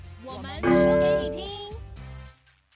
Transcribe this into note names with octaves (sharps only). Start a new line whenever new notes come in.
D3 F#3 C4 F4